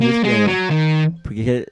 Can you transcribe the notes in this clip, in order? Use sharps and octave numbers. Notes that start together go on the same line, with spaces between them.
A#3
G#3
F#3
D#3